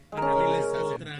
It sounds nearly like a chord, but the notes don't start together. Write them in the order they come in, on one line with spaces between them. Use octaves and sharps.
G#3 A#4 C#4